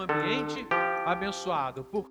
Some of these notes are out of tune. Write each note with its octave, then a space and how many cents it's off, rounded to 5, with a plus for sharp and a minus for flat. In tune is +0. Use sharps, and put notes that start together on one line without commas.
D3 +35 A4 +0
F3 -25 G4 +0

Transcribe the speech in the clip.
ambiente abençoado. Por